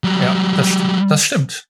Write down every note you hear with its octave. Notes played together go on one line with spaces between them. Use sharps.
F#3 G3